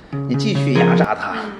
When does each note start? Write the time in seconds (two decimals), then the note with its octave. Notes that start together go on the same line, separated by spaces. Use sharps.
0.13 C#3
0.34 C#3
0.55 C#3
0.75 F3 G#4 A#4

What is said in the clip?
你继续压榨他，